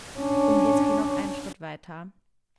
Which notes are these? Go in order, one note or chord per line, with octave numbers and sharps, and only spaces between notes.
C#4 D4